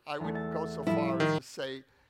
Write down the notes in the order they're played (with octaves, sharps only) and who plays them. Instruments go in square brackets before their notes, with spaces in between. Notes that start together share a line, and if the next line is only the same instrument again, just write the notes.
[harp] E2 A3
E5 A6
[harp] A2 F3 G3 [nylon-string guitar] E4
[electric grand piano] D#3